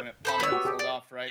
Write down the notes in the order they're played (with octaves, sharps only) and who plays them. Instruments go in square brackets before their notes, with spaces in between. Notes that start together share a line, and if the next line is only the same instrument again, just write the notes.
[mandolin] A4 C5 B5
[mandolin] B3 E6 [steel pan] C#5 B5
[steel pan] F#4 G4
G4 G#4
[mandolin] D5